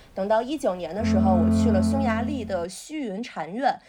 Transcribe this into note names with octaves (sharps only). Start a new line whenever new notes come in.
F2 A3